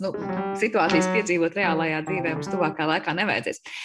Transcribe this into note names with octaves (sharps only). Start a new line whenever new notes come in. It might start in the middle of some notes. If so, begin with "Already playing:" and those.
G#3
G3
F#3
G3
G3
F#3
F#3
F3
D#3
C3
C#3
D3
G3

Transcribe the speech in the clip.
nu, situācijas piedzīvot reālajā dzīvē mums tuvākā laikā nevajadzēs.